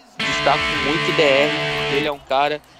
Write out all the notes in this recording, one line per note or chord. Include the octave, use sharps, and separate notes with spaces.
D3 A3